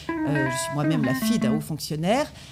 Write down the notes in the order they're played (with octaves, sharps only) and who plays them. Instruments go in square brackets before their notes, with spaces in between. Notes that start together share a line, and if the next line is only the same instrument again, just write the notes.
[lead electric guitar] E4
D#4
C#4
D#4
E4
D#4
A3
C4
A3
A3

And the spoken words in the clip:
Je suis moi-même la fille d'un haut fonctionnaire.